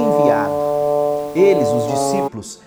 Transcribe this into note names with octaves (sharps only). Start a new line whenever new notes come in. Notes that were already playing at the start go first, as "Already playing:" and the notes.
Already playing: D3
D3
D3
C#3